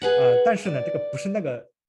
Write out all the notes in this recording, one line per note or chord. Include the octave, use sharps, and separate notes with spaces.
G#4 B4 F#5
D5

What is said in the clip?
啊，但是呢，这个不是那个。